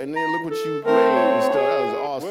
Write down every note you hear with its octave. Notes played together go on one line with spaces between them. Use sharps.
A#5
A4
A3 C4 A#4
C#5
G#4